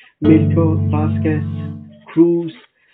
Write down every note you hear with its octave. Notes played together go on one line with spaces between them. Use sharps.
G2 D3 E3 A3